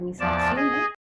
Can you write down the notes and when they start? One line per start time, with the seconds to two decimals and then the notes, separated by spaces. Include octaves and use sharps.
0.20 E2 F3 D5 A5
0.56 G#4 D#5